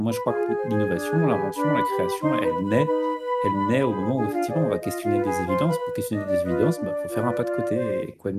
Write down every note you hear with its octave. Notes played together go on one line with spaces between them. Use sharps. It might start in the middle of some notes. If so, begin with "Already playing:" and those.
B4 B5
F4 G#4 G#5
G#4 G#5
C5
G#4 G#5
D4
G4 B4
D4 B4 B5
G4 B4
D#4 C5 C6
B4 B5
B4
B4 B5
D#4 B4 B5
B4
D4
G#4 C5
D4 G#4 G#5
F4 F5
G#4 C5 D5
D#5
F4 D#5
F4 F5
B4
G#4 G#5
F4 C5 C6
B4 B5
B4
D4 D#5
D5
F4 B4 D#5
D5
D4
F4 B4
F4
C5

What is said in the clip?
Moi, je crois que l'innovation, l'invention, la création, elle naît, elle naît au moment où effectivement on va questionner des évidences. Pour questionner des évidences, il bah, faut faire un pas de côté, et quoi de